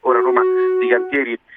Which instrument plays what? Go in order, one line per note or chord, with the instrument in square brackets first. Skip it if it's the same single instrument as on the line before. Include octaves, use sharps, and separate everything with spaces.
[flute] F#4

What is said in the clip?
Ora Roma di cantieri